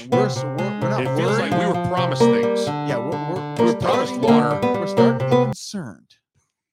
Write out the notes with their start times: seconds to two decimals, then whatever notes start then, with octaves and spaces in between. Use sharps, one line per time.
0.12 C3 B3 B4
0.36 C3
0.58 G#3
0.81 C3
1.05 C3
1.28 G#3
1.51 F3
1.74 F3
1.97 C3
2.20 G3 A#3 A#4
2.43 G3
2.67 D3
2.90 G3
3.12 D3
3.36 D3
3.58 G3 A#3 A#4
3.82 G3
3.88 C5
3.93 B3 B4
4.05 G3
4.23 A4
4.27 D3 A#3 A#4
4.51 G3
4.62 B3 B4
4.74 G3
4.97 C3 A#3 A#4
5.20 C3
5.31 B3 B4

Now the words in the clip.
and we're so we're we're not And it feels like we were promised things. yeah, we're we're we're, We were promised water. We're starting to get concerned.